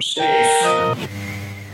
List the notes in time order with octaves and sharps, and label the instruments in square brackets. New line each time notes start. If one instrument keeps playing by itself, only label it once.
[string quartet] A#4 [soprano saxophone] G5
[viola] F3 D#5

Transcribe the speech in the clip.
safe